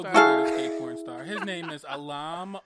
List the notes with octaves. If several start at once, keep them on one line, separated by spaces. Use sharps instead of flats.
E4 F#4 G#4 A4 F5